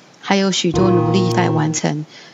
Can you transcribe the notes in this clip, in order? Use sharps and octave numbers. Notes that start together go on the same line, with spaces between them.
A#2 D#3 F4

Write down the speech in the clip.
还有许多努力待完成。